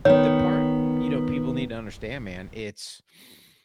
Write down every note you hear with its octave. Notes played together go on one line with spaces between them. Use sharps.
D#3 B3 C#5